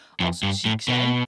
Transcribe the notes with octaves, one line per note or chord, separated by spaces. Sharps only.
F2
G2
A2
B2